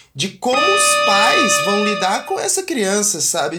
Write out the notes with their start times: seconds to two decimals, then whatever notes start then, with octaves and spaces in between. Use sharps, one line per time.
0.54 D5 D#6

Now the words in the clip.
de como os pais vão lidar com essa criança, sabe?